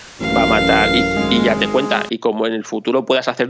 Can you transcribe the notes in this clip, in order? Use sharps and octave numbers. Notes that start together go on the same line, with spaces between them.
A1 F#2 F5
G#1 G#3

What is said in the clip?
va a matar y, y ya te cuenta, y como en el futuro puedas hacer